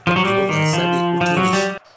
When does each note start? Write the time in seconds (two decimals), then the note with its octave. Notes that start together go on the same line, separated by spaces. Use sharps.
0.07 F3
0.16 F#3
0.25 G3
0.49 D#3
0.73 F3
1.21 F3
1.37 F#3
1.53 G3